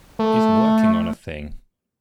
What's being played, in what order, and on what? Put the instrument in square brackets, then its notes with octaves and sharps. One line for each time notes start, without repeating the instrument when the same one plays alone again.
[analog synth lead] A3